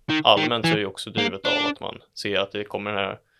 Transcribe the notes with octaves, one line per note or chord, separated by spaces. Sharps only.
D#3
D#3
E3
A#3
D4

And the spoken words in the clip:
allmänt så är det också drivet av att man ser att det kommer den här